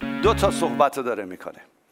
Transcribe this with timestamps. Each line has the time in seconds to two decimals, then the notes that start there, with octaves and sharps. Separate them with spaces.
0.02 C#3 A#3 C#4
0.25 C#2
0.48 A#3